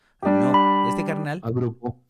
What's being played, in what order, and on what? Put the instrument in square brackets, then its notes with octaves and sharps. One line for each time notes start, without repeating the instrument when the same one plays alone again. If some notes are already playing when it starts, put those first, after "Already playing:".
[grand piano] G3 D4 G4
[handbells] B5